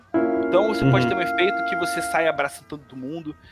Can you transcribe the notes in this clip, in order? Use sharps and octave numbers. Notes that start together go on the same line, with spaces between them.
A#3 C#4 E4 F4 F5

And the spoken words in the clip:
Então você pode Uhum. ter um efeito que você sai abraçando todo mundo